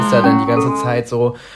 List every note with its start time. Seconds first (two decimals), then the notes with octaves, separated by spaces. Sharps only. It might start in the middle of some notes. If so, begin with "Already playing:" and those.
Already playing: F3 E4
0.24 F#3 C#4
0.45 F#3
0.57 A4
0.67 G#3